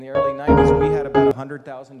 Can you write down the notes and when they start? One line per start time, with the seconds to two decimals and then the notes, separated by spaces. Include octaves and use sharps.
0.15 C#5
0.47 E1 D#2 C#3 A#4
0.57 G#4
0.67 A#4
0.81 G#4
1.15 C#3 G#4